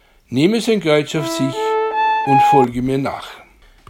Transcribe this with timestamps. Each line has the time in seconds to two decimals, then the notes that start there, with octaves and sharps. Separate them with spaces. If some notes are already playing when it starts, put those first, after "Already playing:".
1.16 E4
1.55 A4
1.94 A5
2.28 G#5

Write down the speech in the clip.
nehme sein Kreuz auf sich und folge mir nach.